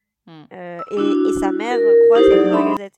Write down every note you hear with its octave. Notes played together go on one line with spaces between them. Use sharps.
E6
D4 E4 F#4
A#4
D#4 E4 G4 A4 C5
F#3 D#4 G#4 D5
D4 E5 B5 C6